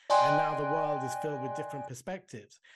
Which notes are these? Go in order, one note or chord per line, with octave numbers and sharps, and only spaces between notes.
D5 D#5 G5 G#5 C6 F#6